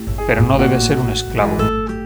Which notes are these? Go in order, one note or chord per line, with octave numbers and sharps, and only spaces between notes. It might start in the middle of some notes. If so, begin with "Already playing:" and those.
G#4
A#2 F#4
G#2 E3